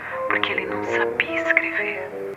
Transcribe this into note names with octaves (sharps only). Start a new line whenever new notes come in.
C5
G#2
C2
G#2
A#2
B2
E4
E4
E4
G#3
F#3
G2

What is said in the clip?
porque ele não sabia escrever.